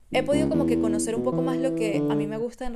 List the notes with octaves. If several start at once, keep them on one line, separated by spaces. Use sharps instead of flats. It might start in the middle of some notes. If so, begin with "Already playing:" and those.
G#1
C#2
E2
B2
E3
D3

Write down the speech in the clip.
he podido como que conocer un poco más lo que a mí me gusta en